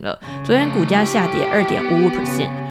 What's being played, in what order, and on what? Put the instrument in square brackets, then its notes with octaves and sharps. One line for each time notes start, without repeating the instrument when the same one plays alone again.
[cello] C#3
[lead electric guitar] F3 A3
[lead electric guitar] E4 C#5 [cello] G4
[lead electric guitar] B3
[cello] C#3